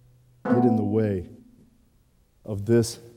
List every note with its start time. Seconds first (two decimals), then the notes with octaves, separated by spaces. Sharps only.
0.45 A3 B3 C4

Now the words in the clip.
get in the way of this